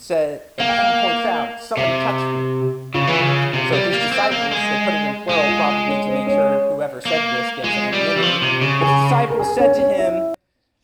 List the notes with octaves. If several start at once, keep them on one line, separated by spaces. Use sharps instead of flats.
A#3 F5
G5
F5
C3 E5
C#3 F4
E3
C#3
C3
G3
A#3
C4
A#3
G#3
G#3 F4
F4
C#4
C4
C#4
A#3
G#3 F4
G3
E3
F3
C3
C#3
G#4
A#4
G#4
C#4
C#4
E4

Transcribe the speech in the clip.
said, and he points out, somebody touched me. So his disciples, they put it in plural probably to make sure whoever said this gets anonymity, but his disciples said to him,